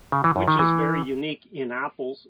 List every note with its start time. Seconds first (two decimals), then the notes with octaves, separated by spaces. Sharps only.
0.12 C#3
0.24 E3
0.36 F#2
0.48 D#3
0.59 E3